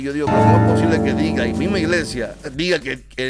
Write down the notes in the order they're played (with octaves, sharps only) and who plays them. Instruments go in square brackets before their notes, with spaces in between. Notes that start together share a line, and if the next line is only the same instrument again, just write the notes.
[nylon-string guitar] F2 A2 C#3 G3 D#4 A5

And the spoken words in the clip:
Y yo digo, pero ¿cómo es posible que diga, y misma iglesia, diga que el